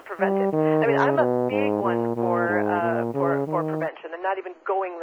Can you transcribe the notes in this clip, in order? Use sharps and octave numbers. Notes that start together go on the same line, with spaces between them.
G3
D#3
C#3
B2
G#2
A#2
A#2
G#2
A#2
C#3
D#3